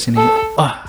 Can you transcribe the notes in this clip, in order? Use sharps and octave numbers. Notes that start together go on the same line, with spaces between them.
A4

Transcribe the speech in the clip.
sendiri, wah